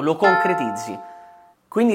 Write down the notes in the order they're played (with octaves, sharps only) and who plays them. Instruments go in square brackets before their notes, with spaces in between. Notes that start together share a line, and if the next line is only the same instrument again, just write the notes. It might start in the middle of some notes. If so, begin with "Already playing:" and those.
[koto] F4 A4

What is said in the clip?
lo concretizzi. Quindi